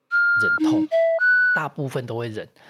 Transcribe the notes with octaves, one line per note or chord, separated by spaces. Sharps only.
F6
D#4
E5
F#6